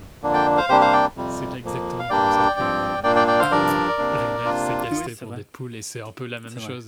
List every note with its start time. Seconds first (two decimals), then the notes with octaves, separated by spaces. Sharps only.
0.22 F2 D3 A#3 D4
0.33 D5 G5
0.57 C5 F5
0.69 C3 G3 A#3 D4 G4 C5
0.81 C5 F5
0.93 D5 G5
1.16 F2 C3 G3
1.63 F2 F3 A#3
1.99 F5
2.10 G2 G3 A#3 D4 D5 G5
2.56 G2 F3 C4
3.03 A#2 A#3 D4 D5 G5
3.16 D5 G5
3.27 D5 G5
3.39 C5 F5
3.51 G2 F3 D4 A#4 D5
3.98 C3 A#3 D4
4.45 C3 A#3 D4 F4